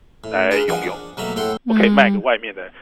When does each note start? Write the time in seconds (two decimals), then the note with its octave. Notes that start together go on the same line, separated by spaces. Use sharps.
0.24 A2
0.51 F4 G#4 A#4 B4
0.68 F3 D#5 F#5 G#5 D#6
0.83 D4
1.17 B2 F#3 A3 A#3 A#5 B5
1.36 A2 A4 C#5 F#5 G5 C6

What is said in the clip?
来拥有，不可以卖给嗯外面的人。